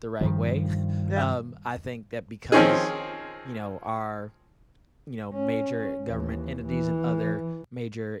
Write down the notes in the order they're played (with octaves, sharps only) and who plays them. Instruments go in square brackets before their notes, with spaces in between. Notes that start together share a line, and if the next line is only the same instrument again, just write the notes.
[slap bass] G2 D#3 F3
[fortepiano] D#3 F3 C4 C#4 D#4 G#4
[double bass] C#4
D#2 E3
E3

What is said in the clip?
the right way. Yeah. um, I think that because you know our you know major government entities and other major